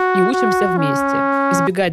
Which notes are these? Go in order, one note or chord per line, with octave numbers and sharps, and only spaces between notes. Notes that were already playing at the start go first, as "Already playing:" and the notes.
Already playing: F#4
F#4
C#4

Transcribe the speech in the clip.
и учимся вместе. Избегать